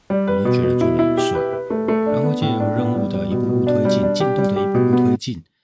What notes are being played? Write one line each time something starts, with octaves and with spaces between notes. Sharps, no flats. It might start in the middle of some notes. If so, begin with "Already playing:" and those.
G3
B4
B2
B2
E4
E4
G4
B4
B4
A3
A3
D4
B3
A2
D4
B3
G3
G3
B2
B2
D4
G3
D4
G4
G3
G4
B2
B3